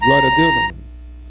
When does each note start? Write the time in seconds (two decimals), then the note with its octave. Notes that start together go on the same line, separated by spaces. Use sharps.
0.02 A#5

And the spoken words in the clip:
Glória a Deus, amado.